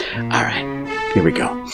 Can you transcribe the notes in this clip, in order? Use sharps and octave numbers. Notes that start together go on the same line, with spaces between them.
A#2
C#3
A4
B3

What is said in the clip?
All right, here we go.